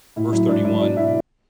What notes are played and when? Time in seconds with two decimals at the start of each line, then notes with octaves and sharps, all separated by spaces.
0.16 A2 E4
0.33 F#3 E4
0.49 G#2 D4
0.65 F#3 E4
0.80 B2 D4 D5
0.97 B2 E4 E5